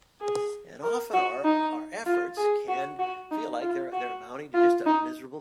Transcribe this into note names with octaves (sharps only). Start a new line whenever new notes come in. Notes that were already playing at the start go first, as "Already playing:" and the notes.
G#4
A#4
F#4
D#4
F4
G#4
F#4
F#4
D#4
F4
F#4
F4
D#4